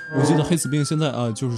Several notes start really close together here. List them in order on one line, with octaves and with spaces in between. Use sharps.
D#3 F#2 D3